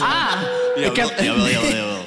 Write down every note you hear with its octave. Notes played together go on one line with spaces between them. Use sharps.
B4 C#5 F#5
B3 A4 F5
A#4
F#5 E6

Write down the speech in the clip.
Ah, ik heb, Jawel, jawel, jawel.